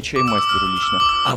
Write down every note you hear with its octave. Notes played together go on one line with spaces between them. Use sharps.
D6
E6
E6
F6
E6
D6
E6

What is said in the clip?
чаймастеру лично, а